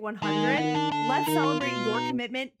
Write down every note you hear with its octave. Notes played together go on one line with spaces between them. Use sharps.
D#3 G#3
D#3 B3
D4
D3 D4
D#3 D#4
F4
B2 F4
D#4